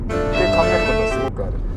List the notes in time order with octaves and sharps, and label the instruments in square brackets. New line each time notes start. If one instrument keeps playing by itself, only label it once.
[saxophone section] F3 A3 D4 A4
[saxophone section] G2 [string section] E5
[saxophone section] F3 A3 D4 A4
A3
C4 G4